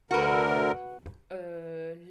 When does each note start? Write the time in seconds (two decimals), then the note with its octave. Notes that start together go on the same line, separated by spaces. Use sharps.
0.11 D2 D3 F#4 A#4 B4